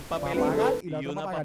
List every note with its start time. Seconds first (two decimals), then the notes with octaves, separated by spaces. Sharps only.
0.13 D5
0.34 D3 A3 C4 B4
0.47 A4
0.61 B4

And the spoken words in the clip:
el papelito para pagar y la y otra para para pagar.